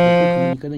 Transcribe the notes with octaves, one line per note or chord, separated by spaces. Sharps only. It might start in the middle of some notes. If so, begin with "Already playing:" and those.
Already playing: F3